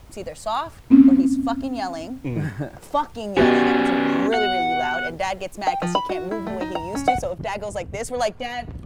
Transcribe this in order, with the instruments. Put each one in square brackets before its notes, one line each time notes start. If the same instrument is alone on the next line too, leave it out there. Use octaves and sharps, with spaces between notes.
[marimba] A#3 C4 C#4
[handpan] B3 F#4 G4 [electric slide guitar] C#4 B4 D5
[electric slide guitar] F#5
[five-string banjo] G5
F3
B5
F#4
E4
A3
D#4
A#5
C#4
F#5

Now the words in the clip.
It's either soft or he's fucking yelling, mm. fucking yelling, and it's really, really loud. And dad gets mad because he can't move the way he used to. So if dad goes like this, we're like, Dad,